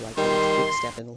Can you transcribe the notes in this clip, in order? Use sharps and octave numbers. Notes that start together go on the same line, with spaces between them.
D#3 G3 C6